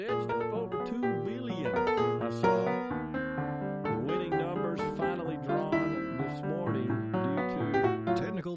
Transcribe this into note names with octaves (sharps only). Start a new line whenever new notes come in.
A#2 G#4
A#2 A#4
A4
F#3
G#4
B3
A#2 G4
A#2
F#3
B4
B3 A#4
A4
A#2 G#4
A#2
F#3 A#4
B3
D#2
C4
D3
G3
D#2 A4
C4 G#4
D3 G4
G3 G#4
D#2 A4
C4 G4
D3
G3 F4
D#2 E4
C4
D3
G3
A2
A2
F#3
B3
A2
G4
A2 F#4
F#3 F4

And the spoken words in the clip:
edged up over two billion. I saw the winning numbers finally drawn this morning due to Technical